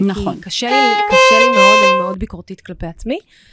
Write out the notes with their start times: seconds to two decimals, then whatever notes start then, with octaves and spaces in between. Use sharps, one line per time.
0.69 G#4
1.11 C5
1.55 C5